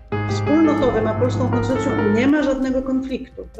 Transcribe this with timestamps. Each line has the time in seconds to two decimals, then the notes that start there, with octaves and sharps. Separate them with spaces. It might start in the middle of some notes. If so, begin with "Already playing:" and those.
0.12 G#2 G#4
0.29 G#2 G4
0.47 G#2 G#4
0.64 F3 A4
0.83 F3
0.99 G#2
1.17 G#2
1.35 F3
1.52 G#3 A#4
1.70 G#2
1.75 A4
1.87 G#3 A4
1.98 A#4